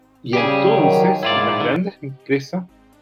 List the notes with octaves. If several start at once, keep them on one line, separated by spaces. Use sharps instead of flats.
C#3 G3 G4 G#4
D#3 F#3
G#2 E4 F4 D5
D3